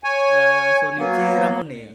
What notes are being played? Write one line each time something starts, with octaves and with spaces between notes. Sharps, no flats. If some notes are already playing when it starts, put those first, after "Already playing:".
C#5 G#5
F#3 A#3 B3